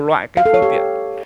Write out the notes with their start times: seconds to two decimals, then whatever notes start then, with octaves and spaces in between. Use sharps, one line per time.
0.37 F5
0.46 A4
0.54 C#5
0.62 G4